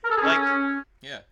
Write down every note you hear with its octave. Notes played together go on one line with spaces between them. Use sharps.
A#4
A4
G#4
C#4